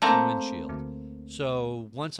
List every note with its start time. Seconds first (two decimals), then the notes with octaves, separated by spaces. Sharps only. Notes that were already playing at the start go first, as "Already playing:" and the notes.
0.02 A3 A#3 C4
0.69 D2